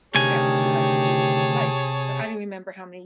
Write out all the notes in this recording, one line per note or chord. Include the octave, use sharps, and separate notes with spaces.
D2 C3 D#3 G4 G#4 C#5 G#5 A5